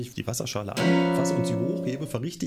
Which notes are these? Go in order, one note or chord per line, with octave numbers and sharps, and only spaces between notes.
F3 B3 C#4 D5 E5 A#5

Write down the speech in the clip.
ich die Wasserschale anfasse und sie hochhebe, verrichte